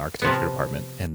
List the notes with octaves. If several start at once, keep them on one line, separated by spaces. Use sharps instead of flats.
C3 F3 B3